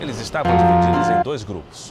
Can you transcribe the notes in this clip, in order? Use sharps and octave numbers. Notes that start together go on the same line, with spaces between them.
F2 F3 F#3
D3 F4